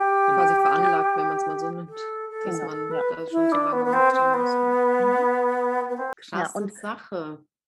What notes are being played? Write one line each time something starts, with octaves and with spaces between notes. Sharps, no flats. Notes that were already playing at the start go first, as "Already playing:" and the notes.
Already playing: G4
A4
A4
A4
B4
E4
D4
B3
B3
C4
C4
B3
B3
C4